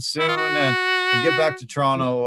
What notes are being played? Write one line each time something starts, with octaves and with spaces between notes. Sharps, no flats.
E4
F4
F#4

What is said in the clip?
soon and and get back to Toronto.